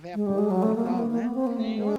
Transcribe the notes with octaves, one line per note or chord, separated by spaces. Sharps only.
G#3
G3
G#3
F#3
A3
A#3
B3
A#3
A#3
B3
C4
A#3
A3
G#3